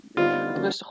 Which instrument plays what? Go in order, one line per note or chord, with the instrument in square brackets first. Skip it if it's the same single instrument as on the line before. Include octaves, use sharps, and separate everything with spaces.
[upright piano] D3 G3 B3 D#4 [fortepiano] F4
[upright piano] D3 F3 A#3 C#4 F#4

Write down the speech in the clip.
rustig